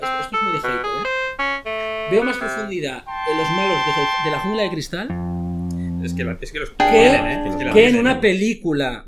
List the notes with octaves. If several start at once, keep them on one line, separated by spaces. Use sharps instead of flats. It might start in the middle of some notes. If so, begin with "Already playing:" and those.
C4
A4
B2
G#4
C5
C#4
A3
B3
C3
G5 A5 C6
F2
D4 G#4 G5 G#5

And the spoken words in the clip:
Esto, esto es muy de hater, ¿eh? Veo más profundidad en los malos de, de la jungla de cristal Es que, la, es que los, la ¿Qué? tienen, ¿eh? Que los en una película.